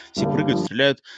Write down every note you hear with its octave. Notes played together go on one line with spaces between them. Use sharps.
G1 G2 D3 G3 A#3
F3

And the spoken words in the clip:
Все прыгают, стреляют,